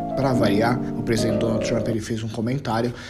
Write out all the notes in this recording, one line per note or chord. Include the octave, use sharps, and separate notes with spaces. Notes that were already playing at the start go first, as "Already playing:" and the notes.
Already playing: E3 A3 C#4 F5
E5
D3 G3 A#3 D4
D#3 F#3 A3 C4 D#5
D5
D#5
C#5
D5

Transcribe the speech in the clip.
para variar, o presidente Donald Trump ele fez um comentário,